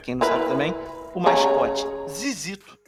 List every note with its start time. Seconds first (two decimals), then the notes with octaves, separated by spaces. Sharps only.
0.21 E4 A#4 B4
1.26 C#3 C#5 A#5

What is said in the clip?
quem não sabe também, o mascote Zizito